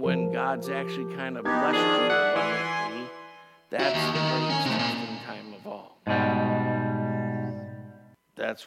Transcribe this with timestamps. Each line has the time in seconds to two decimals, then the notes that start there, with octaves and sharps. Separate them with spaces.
0.03 F3 A#4
0.64 G4
1.45 B3 D4 D#4 G4 G#6
1.73 D#3 F3 D4 G#4 D5
2.10 E5 F#5
2.35 E3 G#5 C6
3.80 F#4 E5
3.94 D#2
4.15 D#3
4.50 C#4
4.66 C3 A3
4.79 A#2
6.07 G#2 B2 G3